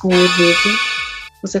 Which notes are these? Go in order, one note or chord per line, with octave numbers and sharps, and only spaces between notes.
C#6 D#6 E6 F#6 A6 D7